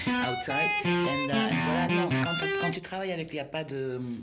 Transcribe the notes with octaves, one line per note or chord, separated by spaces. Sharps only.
B3
F#5
G#4
F3
C5
A3
E2
F3
C3
F5
G4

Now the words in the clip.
outside. And uh, and voilà, non. Quand quand tu travailles avec lui, il n'y a pas de